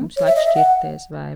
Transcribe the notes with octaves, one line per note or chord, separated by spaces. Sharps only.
C#5
E5
D#5
E5
F#5